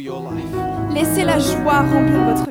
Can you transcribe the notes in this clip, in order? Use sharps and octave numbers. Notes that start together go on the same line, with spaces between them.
E3 F#4
G#1 E4
G#1 F#4
G#2 E4
E3 D#4
G#1 C#4
F#3 D#4
C2 D#4
C2 D#4
C3 F#4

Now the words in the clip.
your life. Laissez la joie remplir votre